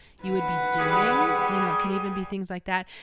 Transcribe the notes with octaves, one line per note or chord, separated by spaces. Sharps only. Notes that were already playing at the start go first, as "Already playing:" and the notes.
B4 F#5
G3 G#4